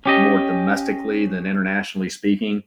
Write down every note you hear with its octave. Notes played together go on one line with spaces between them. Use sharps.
C#4 G4 D#5